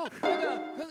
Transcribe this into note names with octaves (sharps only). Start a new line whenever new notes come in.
D#4 F#4 F5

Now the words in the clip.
哦，那个，